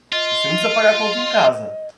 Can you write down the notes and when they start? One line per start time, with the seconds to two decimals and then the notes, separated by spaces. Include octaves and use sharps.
0.13 F4 D#5